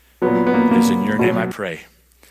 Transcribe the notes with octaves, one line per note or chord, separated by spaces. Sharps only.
A#2 F#3 B3
B3
A#3
A#3
B2 F#3